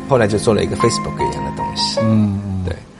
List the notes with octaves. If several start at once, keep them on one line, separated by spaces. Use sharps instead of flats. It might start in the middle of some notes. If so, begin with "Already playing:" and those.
Already playing: D#2 D#3 G#3 C4 F4
C6
A#5
A#5
A#5
C#5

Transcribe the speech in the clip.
后来就做了一个 Facebook 一样的东西。嗯嗯，对。